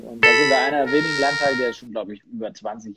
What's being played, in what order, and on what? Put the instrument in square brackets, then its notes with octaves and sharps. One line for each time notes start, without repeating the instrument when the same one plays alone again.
[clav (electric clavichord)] A4 [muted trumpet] B5
[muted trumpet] A#4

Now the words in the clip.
Und da sind wir einer der wenigen Landtage, die das schon, glaube ich, über 20